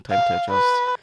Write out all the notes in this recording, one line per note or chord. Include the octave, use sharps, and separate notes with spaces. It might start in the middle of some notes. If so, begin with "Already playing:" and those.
F5
B4